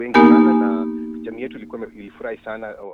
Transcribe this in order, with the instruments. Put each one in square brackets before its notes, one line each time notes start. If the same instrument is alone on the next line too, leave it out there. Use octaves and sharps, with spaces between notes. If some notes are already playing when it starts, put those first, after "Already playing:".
[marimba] A#3 B3 D#4 G4 A#4 G#5